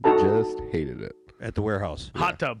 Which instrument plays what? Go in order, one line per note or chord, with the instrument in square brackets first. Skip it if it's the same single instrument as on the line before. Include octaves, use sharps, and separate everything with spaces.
[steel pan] D#4 F#4 A4 A5 A#5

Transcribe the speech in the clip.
just hated it. at the warehouse. Hot tub,